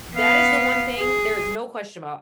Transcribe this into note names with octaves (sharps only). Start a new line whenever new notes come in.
B3 F5
G#4